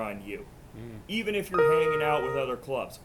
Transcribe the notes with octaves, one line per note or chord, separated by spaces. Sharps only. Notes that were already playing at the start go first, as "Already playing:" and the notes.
A#4 D#6